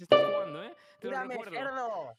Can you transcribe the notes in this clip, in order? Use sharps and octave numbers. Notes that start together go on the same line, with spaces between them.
D5